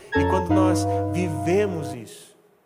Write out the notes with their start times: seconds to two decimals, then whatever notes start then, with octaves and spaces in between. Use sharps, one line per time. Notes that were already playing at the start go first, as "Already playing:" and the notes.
0.12 F2 C#4 A4 A5 A#5 G#6
0.49 G2 D#4 B4 F5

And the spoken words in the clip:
E quando nós vivemos isso,